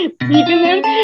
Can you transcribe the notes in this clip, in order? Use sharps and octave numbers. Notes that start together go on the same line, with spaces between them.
B2
F5
F4
C#4
A5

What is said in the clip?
Beginner,